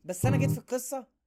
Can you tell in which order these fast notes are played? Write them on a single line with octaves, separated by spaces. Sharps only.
A#2 G2 D#3